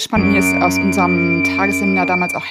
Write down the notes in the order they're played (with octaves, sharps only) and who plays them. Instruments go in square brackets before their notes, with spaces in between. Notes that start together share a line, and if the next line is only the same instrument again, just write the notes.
[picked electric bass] F#2 [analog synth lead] D7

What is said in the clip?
spannend, mir ist aus unserem Tagesseminar damals auch